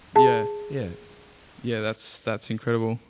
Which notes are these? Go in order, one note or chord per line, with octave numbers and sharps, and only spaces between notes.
G#4 A5